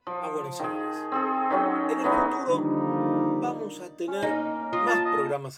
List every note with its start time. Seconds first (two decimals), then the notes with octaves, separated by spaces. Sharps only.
0.07 F3
0.59 D#3 G#4
1.12 C4 G#4 A4
1.50 D#3 F#3 C#4
2.04 E3 B3 C#4 D#4
2.49 D3 D#3 F3 G3 A#3 D#4
4.08 C#4
4.22 A#3 D#4
4.73 F4 D#5
4.88 A5
5.05 D#5